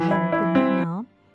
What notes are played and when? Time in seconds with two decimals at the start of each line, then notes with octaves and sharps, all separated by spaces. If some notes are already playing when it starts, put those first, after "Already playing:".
Already playing: E3
0.11 E4
0.32 E4
0.55 C4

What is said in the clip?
lòng của mẹ nó.